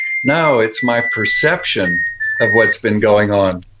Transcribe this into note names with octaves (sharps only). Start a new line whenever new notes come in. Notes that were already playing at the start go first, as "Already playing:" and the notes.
Already playing: C7
B6
A#6
A6
A#6